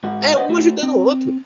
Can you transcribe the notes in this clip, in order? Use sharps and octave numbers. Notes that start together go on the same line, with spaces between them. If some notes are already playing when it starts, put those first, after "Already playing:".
G#2 F#4
B4 C5 D#5 F#5
A3 F#4
C4